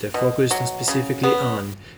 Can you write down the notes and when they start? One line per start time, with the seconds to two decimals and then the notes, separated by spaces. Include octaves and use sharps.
0.14 B2
0.51 F#3
0.88 C#3
1.23 B3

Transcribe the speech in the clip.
that focused on specifically on